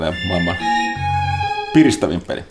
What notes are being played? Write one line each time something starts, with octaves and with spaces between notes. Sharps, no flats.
F3 A6
A#3 E4 G#5 A#6
F#2 C#3 G#5
G#4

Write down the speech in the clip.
maailman piristävin peli.